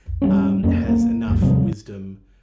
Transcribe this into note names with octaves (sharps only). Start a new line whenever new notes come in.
G3 G#3 C#4
C2 F2 A#3 C#4
A#3
G1 D#2
C3 F3 G3